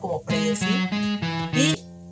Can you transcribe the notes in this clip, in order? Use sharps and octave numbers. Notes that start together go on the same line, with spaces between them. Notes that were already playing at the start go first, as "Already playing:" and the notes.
G#3
F#3
G#3
E3
D#3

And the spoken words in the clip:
Como predecir y